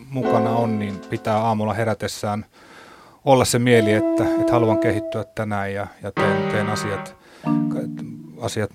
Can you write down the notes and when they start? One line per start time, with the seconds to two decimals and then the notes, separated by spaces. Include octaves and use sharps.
0.22 A3 C4 F#4 C5
3.73 E4 E5
6.17 D#3 F#3 G3 G4
7.44 D#3 F3 A#3 D4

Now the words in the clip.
mukana on, niin pitää aamulla herätessään olla se mieli, että, että haluan kehittyä tänään ja, ja teen, teen asiat asiat